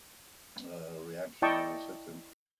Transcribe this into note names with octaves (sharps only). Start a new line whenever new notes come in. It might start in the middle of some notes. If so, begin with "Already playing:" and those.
E4 D5 D#5 G5 A5 C#6